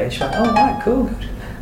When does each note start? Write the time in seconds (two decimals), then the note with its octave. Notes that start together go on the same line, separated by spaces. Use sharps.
0.21 G5
0.33 G5
0.44 D5
0.56 G#5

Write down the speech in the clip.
And she went oh right cool good.